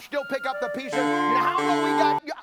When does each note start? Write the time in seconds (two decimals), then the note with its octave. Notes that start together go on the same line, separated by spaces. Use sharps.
0.11 F6
0.51 D5
0.92 D3 F5
1.09 F4 C6
1.58 D3
1.80 G4 A5 B5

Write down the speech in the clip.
still pick up the pieces. You know how know we got